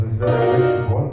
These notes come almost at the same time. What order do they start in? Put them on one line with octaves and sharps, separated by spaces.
D5 D#4 A#4 F4 F#4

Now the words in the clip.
heißt, wenn ein Mensch geboren